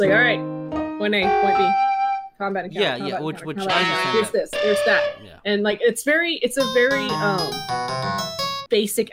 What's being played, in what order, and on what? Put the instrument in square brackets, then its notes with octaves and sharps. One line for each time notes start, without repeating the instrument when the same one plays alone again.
[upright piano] D#3 C4
D#4 D#5
[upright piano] F#4 G#4 [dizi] G5
[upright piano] E6
[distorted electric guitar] F#3
[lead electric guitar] C#5 D5
[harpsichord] C5
G#3
D#3
G#4
G5
B2
C3
G2
E5
C#5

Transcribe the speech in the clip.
like, all right, point A, point B, combat encounter. Yeah, yeah, combat which- encounter, which combat I encounter. understand Here's that. this, there's that, Yeah. and like it's very, it's a very um basic